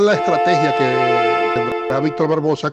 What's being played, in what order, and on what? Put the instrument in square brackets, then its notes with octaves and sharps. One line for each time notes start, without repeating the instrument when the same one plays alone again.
[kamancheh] F4 A4